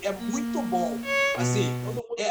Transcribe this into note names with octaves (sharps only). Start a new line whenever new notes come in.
A#3
C#5
B2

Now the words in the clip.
É muito bom. Assim, Todo mundo é...